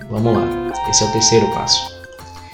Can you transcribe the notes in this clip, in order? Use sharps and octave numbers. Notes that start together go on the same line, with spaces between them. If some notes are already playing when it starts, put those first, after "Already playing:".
B3 F4
G5 A#5